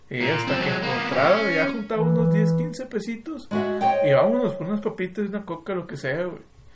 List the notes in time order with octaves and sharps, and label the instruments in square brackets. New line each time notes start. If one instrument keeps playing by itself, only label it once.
[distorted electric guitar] A#2
C4 A4
F#3 G#3
A#3 B3
C#4 G4
C#4
[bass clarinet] E3
E3
[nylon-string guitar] G#3 F#4 E5
C5 C#5 D#5 G5